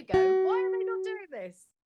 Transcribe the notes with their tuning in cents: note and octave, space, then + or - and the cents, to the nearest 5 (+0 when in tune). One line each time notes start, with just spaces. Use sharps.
F#4 +35